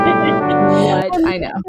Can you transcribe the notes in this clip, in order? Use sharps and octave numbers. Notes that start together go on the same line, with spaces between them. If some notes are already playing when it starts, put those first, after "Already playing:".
Already playing: B1 A2 G3 E4 G4
G1 G2 D3 F#3 D4 F#4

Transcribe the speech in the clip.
what I know.